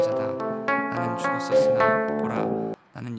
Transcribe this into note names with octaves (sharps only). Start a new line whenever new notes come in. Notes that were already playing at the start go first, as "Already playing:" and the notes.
Already playing: E3 C5
C3
A3
C#4
F3
C#4
D2 C5
A3
D2
A1